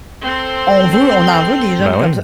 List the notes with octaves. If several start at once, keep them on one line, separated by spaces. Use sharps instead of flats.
C4 A4 C6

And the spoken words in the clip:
on veut, on en veut des jeunes ben comme ça.